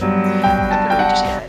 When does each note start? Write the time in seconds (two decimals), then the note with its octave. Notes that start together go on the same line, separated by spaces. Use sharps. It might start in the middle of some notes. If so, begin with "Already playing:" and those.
Already playing: G2 F#3 B3
0.44 G5
0.71 A5
0.90 G5
0.99 F#5